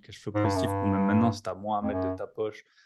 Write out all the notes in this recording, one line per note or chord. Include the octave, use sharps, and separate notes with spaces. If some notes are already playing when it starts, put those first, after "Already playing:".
G#2
G2
F#2
G2
F2
F#2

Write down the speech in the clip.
cash flow positif, ou même maintenant, si t'as moins à mettre de ta poche,